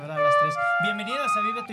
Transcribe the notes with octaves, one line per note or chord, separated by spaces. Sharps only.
D5
F5
D#6